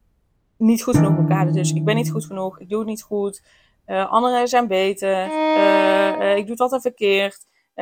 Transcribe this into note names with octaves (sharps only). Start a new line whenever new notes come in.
D#3 E3 D4
D#4